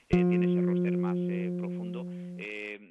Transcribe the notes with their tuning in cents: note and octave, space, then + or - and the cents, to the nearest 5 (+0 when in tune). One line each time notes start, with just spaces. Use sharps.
F3 +30